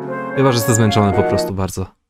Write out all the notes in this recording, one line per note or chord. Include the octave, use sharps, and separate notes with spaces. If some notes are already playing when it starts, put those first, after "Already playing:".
Already playing: C#3 F#3 A3 C4 F#4
C5
C#5
C#5
F5
F3 A#3 D#4 F#4 F#5
D#5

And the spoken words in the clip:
Chyba, że jestem zmęczony po prostu bardzo.